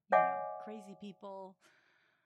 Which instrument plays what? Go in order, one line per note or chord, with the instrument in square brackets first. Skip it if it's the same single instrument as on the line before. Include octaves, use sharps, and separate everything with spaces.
[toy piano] C#5 D#5 E5 F#5 G#5 D6